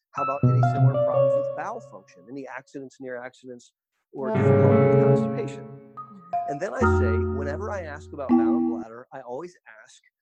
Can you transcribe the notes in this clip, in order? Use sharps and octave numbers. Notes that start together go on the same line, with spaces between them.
E6
B2
F5
C3
D5
C#5
A3
C2 G#2 C#3 G3
C2 A3
D#6
F5
F2 A3 F#4 A#5 D#6 F6
B3 E4 G5